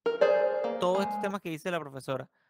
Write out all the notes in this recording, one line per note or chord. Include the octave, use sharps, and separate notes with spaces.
A#4
G#4 C5 D5
A#3
G#3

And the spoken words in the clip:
todos estos temas que dice la profesora,